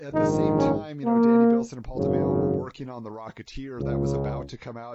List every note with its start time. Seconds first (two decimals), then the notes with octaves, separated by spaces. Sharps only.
0.12 A#1 G#2 D#3 D#4
0.58 C#4
1.04 A#3
1.95 G#1 F#2 C#3
3.78 C#2 C#3